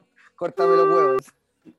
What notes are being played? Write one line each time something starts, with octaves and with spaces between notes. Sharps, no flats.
G4